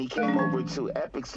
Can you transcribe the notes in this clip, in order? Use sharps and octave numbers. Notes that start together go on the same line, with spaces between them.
A3
F#3
D4
C#4
E3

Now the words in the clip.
he came over to Epix